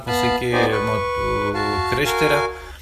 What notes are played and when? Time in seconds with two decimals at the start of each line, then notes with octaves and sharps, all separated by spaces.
0.07 B3 F5 A5 B5
0.53 B3 D#4 G4 C5 D5 G#5
0.72 B4 C#6
1.54 F#4 F5 A5
2.05 F#4 A#4 F5 G#5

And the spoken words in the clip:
când se încheie uh, creșterea,